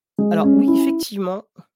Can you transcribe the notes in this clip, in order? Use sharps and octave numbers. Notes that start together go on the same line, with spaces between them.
G#3
C#4
E4